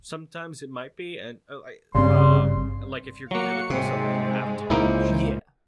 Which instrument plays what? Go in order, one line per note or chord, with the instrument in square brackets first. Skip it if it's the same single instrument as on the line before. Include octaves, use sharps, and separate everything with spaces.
[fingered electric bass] G#1 G2 C4 [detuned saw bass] C#3 [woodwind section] G3 C6
[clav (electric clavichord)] F#3 A#3 [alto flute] F#4 [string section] F5 C#7
[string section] G#2 G#3 [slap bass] C3 [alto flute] C4
[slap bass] C#2 A#2 C#3 [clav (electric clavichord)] A#3 D#4 E4 [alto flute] C5